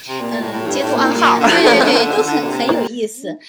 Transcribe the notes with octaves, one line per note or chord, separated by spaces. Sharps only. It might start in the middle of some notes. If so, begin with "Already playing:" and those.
C3
A#2
A#2
A2
A2
G2
A2
A#2
D3
F3
A3
F3
D3
D3
A#2
C3
A#2